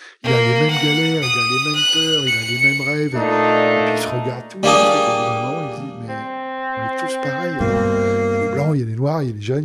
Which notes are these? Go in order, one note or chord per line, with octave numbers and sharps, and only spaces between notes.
A#3
F#5
D#6
F#6
C#7
A#2 A3 D4 D#4
G3 A#3 D4 G#4
C4
G2 B2 E3 A#3